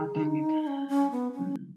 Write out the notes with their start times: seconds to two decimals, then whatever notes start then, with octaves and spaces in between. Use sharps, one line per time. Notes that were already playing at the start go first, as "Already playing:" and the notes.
Already playing: G#4
0.24 D#4
0.67 C#4
0.88 C#4
1.11 B3
1.33 C#4